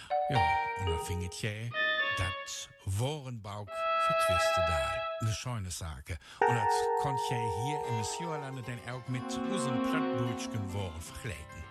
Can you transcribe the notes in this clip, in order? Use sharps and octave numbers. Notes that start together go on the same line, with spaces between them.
D5 F#5
A#4 G5
G#4
D#5 A6
C#5
E5 G#5
G#4 A#4 F#5 G5 A5 A#5
A#3 C4 F#4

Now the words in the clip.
Ja, und dann finget je dat Worenbauch für Twistedal. Ne scheune Sache. Und das konnt je hier im Messiorlande den auch mit unserem Plattdeutschen Woren vergleichen.